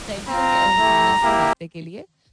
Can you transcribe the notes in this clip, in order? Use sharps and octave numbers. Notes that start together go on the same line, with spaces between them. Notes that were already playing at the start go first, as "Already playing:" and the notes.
C4 F4 A#5
A3 E4 G4
A#3 E4 G4